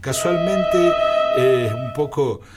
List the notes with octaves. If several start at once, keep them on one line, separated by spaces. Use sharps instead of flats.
D#5 E5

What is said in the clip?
Casualmente, eh, un poco